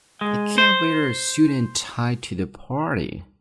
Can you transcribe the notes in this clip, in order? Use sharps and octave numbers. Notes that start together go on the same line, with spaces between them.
G#3
C5